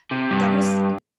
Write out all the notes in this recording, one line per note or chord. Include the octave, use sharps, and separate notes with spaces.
C3
G2